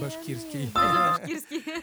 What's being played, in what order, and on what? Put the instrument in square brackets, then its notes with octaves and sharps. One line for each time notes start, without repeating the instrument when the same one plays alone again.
[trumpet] F4 [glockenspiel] D#6 A6 [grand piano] E6